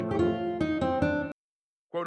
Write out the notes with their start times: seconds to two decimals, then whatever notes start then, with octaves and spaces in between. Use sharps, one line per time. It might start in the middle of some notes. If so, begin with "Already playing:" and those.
Already playing: A2 F3 A3
0.11 G4
0.19 F4
0.60 D#4
0.81 C4
1.02 D4